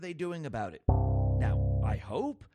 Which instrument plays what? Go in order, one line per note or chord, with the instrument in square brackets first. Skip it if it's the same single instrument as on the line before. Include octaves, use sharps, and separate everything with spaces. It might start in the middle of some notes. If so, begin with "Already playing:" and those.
[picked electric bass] C2 G2